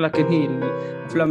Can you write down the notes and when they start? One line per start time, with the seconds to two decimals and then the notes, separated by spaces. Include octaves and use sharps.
0.13 C3 E3 A#4 C5
0.62 B4 C#5
1.09 A#2 F3